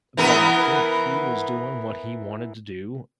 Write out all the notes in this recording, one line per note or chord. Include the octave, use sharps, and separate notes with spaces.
E3 B3 A#4